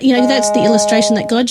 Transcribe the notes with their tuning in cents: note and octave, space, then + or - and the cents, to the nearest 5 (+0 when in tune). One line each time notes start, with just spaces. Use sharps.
G#3 +5